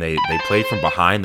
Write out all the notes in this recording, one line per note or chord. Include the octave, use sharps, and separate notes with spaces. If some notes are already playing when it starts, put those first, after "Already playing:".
B5
G5
A5
C5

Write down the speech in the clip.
they they played from behind.